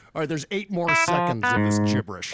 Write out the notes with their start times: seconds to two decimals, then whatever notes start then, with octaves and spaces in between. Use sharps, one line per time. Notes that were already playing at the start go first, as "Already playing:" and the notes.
0.88 E4
1.08 F3
1.43 B3
1.56 G#2